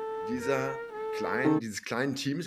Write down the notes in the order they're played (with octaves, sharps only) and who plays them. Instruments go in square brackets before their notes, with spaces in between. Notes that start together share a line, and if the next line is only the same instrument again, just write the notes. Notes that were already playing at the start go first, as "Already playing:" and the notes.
Already playing: [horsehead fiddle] A4
A#4
A4
[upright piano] D#3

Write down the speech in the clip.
dieser kleinen, dieses kleinen Teams.